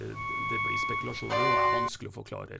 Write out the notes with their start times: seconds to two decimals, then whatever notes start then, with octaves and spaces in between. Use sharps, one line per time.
0.16 C#6
1.30 F#4 D5 C6